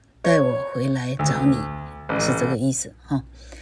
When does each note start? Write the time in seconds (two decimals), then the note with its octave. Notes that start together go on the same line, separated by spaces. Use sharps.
0.24 C#5
1.19 D2
2.09 A1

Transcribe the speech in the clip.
带我回来找你。是这个意思哈。